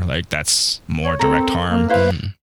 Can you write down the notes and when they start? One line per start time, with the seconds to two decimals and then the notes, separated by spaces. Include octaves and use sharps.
1.05 C#5
1.19 C4 A4 A#4
1.70 A#3
1.89 E4 B4 C5 F5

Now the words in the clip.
Like that's more direct harm. Mhm.